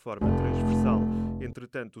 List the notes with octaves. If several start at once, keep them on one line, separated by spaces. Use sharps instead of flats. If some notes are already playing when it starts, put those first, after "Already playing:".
F1 A3